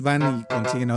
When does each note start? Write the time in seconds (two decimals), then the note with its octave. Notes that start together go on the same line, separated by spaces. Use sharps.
0.21 C3
0.50 B2
0.64 B2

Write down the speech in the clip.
van y consiguen a